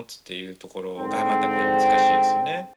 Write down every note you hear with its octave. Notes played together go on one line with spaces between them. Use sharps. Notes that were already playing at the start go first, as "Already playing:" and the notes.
G#2 D3 C4